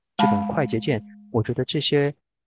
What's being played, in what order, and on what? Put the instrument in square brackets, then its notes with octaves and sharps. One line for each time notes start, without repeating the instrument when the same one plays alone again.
[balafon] G#3 F5 A5 B5